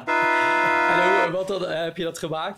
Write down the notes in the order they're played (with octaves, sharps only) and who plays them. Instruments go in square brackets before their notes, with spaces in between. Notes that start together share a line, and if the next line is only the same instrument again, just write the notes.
[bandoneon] D#4 F4 B4 E5 F5